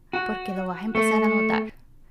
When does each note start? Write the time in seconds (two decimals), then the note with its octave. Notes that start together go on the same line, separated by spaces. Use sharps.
0.13 F#4
0.95 A3